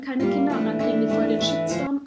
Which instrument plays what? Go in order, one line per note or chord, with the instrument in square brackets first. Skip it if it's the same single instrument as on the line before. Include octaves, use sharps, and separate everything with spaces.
[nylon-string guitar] G3 A#3 F4
E3 A3 D4
E3 A3 D4
E3 A3 D4
E3 A3 D4
D3 F3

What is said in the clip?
keine Kinder und dann kriegen die voll den Shitstorm